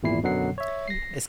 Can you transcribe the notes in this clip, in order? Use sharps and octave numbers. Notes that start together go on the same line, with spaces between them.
G#1 E2 A#2 E4 C7
F#2 B2 D3 F#3 F#5 C7
C#5 E5
A#6 C7